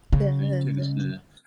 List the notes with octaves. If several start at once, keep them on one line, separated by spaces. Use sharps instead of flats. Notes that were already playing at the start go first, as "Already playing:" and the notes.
C#3